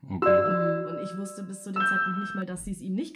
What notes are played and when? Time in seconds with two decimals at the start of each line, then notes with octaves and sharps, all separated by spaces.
0.22 F#4 D5 E6
1.76 E6 G6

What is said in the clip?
Okay. Und, und ich wusste bis zu dem Zeitpunkt nicht mal, dass sie es ihm nicht